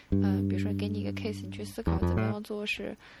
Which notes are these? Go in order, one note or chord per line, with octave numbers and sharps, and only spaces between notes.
G2
E2
F2
A2